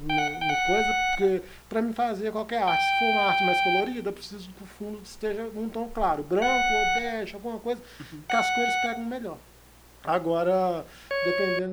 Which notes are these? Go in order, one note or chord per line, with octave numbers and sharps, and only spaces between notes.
G5
F#5
G5
F#5
G5
F#5
F#5
C#5